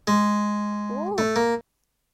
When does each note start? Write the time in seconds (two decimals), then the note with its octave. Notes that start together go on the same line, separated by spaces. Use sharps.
0.07 G#3
1.18 A3
1.36 A#3